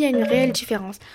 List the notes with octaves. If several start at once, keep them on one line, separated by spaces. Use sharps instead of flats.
A3 C#5
D5
E3 C#5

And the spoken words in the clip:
y a une réelle différence.